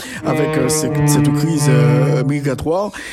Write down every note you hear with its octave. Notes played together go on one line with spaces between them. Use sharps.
D#3
D3
D3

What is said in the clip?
avec euh, cette crise migratoire.